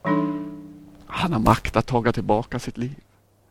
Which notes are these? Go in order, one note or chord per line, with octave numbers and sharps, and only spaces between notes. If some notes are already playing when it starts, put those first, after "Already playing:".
E3 G3 D4 D#4 A4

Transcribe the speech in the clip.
Han har makt att taga tillbaka sitt liv.